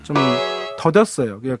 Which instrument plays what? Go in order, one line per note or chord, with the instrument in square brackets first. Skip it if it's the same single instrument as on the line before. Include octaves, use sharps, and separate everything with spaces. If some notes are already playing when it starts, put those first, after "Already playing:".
[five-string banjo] F#3 B4 [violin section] G#4 C#5 [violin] E5 [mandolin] D6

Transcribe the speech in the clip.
좀 더뎠어요.